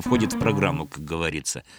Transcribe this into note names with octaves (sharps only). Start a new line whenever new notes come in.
B3
B2
C4
A#3
C#3